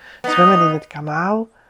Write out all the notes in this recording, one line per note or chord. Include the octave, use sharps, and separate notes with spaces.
B3 D#4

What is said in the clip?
zwemmen in het kanaal,